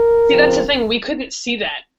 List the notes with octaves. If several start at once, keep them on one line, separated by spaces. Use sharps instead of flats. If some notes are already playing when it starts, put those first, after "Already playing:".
Already playing: A#4
C#3 F3 C4